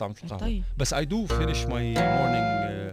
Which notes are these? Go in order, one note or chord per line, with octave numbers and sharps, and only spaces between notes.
E1
B1 A#2
E3 F#3 F5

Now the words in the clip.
طعمه القهوة. طيب. بس I do finish my morning